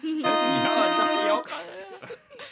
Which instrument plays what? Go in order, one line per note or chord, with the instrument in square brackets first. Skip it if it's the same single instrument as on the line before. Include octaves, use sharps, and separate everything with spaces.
[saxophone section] D#4 F4 D#5